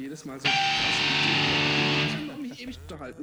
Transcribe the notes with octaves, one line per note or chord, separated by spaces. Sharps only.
D2 G5